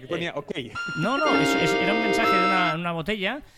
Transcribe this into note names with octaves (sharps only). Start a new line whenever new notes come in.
F6
C2 C#4 D#4 F5
G4
E6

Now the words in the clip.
¿qué ponía? Ok. No, no, es- es- era un mensaje de una, una botella